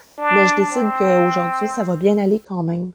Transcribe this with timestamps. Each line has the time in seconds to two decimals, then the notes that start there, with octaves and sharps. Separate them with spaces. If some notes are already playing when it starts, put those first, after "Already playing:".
0.18 D4
0.72 C4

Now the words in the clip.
mais je décide qu'aujourd'hui, ça va bien aller quand même.